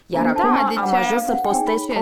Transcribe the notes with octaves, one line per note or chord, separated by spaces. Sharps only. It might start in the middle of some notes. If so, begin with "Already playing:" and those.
D4 F4 A4 C5 A#5
A5
G#5
F#5
F5
F#5
G5
D#4 G#4 C#5 G#5
B5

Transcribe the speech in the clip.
Iar Da, acum deci am ai ajuns să avut postez succes.